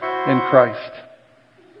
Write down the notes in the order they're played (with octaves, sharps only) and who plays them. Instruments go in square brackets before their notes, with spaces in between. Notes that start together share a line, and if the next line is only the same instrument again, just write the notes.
[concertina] E4 F#4 C5 E5 C6 C#6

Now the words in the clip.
in Christ.